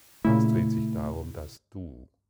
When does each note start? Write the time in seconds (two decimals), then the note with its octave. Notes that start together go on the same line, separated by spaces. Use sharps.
0.25 A#2 C#3 A3 E4